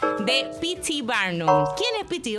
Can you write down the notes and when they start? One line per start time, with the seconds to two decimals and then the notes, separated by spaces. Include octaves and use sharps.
0.02 D#4 G#4 A#4 C5 D5 E6
0.29 E5
1.47 A#4 C#5 F#5 A#5 B5 C#6